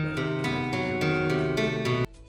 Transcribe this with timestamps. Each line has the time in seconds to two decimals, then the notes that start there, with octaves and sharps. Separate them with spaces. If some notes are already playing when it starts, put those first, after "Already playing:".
Already playing: D#3
0.17 C3
0.44 B3
0.73 F#3
1.01 D#3
1.30 C3
1.57 A3
1.85 B2